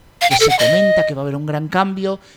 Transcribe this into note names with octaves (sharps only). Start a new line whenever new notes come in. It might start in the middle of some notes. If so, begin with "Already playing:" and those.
F5
G5
A4
F#5
D#5